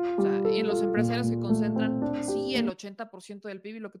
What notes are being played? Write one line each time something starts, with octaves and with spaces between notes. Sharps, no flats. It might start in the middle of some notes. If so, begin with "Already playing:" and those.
Already playing: F4
G3
A4
F4
A#2
A#2
A3
C4
D4
G4
A#3